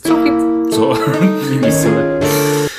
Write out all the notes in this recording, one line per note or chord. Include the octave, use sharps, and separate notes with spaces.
A#3 E4
A3
D#4
D#3 C#4
F4 G#4
D3 A3 A#4 D5